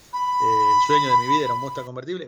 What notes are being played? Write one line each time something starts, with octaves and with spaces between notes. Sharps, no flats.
B5